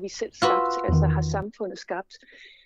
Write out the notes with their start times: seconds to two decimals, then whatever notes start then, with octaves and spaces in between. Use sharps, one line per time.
0.42 F4 F#4 B4 E6
0.89 E2 D#3